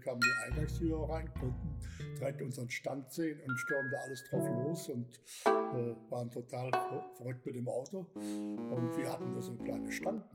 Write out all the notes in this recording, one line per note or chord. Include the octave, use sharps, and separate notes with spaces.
F6 A#6 D#7
B1 A#2 D#3
A1 E2
D3
F6
G#6
D3 F#3 E4
A3 E4 G4
F#4
G#2
A#2
E3
F#3
A1
D#2